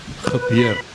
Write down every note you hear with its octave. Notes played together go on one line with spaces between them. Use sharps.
B4
B5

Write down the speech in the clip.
gebeur